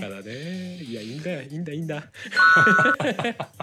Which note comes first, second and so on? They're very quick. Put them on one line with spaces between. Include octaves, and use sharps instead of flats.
F#6 C#6 E6